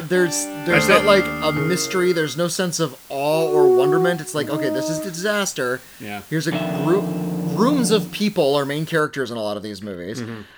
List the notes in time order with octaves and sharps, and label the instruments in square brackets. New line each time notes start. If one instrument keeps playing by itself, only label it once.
[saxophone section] G3 D4
[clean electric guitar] D#2 [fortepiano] A3 C5 [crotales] D#6 F6 C7
[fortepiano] C#3 [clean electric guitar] E4 A#4 C#5
[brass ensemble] F#4
D#4
[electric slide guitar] F2 D3 D#3 E5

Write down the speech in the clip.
there's there's That's not it. like a mystery. There's no sense of awe or wonderment. It's like okay, this is a disaster. Yeah. Here's a room. rooms of people are main characters in a lot of these movies, Mm-hmm.